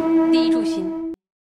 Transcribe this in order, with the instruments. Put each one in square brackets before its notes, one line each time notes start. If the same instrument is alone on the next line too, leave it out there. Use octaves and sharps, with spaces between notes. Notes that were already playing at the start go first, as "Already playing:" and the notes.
Already playing: [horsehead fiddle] E4